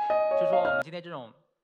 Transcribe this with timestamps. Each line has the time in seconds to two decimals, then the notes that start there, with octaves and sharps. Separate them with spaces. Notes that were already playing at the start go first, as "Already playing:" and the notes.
Already playing: G#5
0.10 D#5
0.31 C#5
0.53 F5
0.65 F6